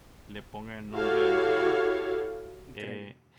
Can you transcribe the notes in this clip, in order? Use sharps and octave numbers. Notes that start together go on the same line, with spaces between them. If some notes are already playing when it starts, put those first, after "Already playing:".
E4 F#4 G4 A4 C#5 F5